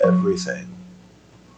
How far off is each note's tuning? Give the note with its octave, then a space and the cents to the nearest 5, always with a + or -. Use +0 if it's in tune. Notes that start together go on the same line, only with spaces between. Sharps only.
F#3 -40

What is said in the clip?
everything.